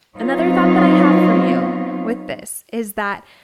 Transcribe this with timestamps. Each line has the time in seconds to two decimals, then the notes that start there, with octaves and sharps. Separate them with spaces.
0.16 F#3 B3 C4 D#4 F4 C#5